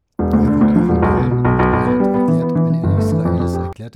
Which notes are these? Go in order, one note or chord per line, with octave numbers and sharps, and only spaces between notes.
E1
D2
D3
D2
F3
E1
B1
B2
B2
B1
B1
B1
B3
G3
B3
E3
B3
E3
E3
G1
A3
E3
F2
F2
G4